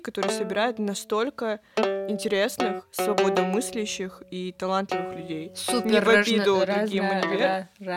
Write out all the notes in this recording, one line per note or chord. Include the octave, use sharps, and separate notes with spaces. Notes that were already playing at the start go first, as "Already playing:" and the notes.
G3
A3
A3
G3
F#3
F#3
G3
F#3
F#3
F#3
E3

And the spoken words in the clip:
который собирает настолько интересных, свободомыслящих и талантливых людей. Супер Не в обиду разно, другим разно, универ. Ra,